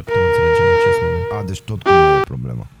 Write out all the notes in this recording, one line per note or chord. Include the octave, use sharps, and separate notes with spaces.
A#4
G4